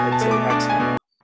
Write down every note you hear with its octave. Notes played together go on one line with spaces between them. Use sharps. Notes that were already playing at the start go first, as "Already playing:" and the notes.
Already playing: B2 G#5
A5
A3
D6
D4 D6
G#5
B2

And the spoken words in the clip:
I'd say, excellent.